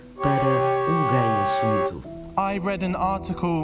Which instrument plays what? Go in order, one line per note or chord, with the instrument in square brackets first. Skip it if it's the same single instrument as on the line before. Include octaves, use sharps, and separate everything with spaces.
[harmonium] G4 C#5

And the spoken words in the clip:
para um gay assumido.